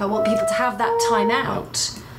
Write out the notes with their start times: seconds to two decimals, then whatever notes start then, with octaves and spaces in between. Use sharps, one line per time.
0.13 E5
0.82 A#4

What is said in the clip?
I want people to have that time out.